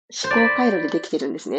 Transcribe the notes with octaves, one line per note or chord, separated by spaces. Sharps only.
C5
D5
B5